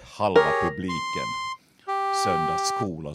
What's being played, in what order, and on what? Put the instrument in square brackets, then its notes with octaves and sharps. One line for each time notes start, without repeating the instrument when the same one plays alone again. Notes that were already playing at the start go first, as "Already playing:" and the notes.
[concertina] G4 G#4 C#5 [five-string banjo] A#4
[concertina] C6
G4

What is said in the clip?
halva publiken söndagsskola,